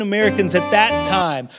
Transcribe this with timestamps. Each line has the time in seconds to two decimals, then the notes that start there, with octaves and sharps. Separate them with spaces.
0.20 G2 D3 C4 C5
0.55 D4 D5
0.89 E2 D3 D4 D5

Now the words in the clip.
Americans at that time